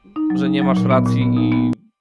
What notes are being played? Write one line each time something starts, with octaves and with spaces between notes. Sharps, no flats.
D#4
F#3
D#4
F#3
A#2
B3
A#2
B3
D#4
B3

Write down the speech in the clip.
że nie masz racji i,